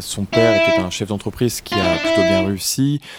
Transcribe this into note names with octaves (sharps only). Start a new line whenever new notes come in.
E4
F4
E4
D4
E4